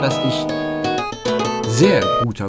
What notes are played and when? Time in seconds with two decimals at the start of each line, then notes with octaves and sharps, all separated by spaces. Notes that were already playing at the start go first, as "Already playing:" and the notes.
Already playing: D#2 D#3 G#3 B3
0.11 E5
0.49 C#5
0.84 F#4
0.98 G#4
1.12 A4
1.25 B2 A3 B4
1.39 G#4
1.45 A4
1.63 A4
1.83 B4
2.02 D#5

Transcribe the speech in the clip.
dass ich sehr guter